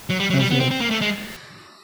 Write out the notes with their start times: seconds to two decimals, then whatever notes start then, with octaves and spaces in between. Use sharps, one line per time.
0.10 F#3
0.19 G3
0.30 F#3
0.39 G3
0.50 B3
0.60 C4
0.71 C4
0.80 A#3
0.91 A3
1.01 G#3